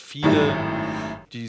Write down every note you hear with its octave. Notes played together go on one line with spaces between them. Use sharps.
G#1 F#2 A2 D#3 G3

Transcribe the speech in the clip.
viele, die